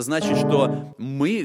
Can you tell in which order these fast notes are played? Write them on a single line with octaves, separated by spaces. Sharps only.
G#3 D4 B2 D3